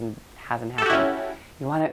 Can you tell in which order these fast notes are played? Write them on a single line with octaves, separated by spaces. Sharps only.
A4 G4 F#4 E4 C#4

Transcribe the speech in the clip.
and hasn't happened. You want